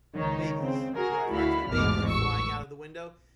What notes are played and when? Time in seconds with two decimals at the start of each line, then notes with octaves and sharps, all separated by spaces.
0.17 C#2 D#3 D#4 C#5
0.57 C#3 C4
0.96 F#4 G#4 A#4
1.30 D2 E4 F#4 F5 B5
1.69 A1 E2 G#2 B2 D6 F6
2.09 A1 C#6 E6 C#7